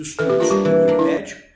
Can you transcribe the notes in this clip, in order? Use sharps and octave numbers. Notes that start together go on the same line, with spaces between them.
E3 A4
G4
A#3 D4 F4
G3 G4
E3
A#3 D4
E4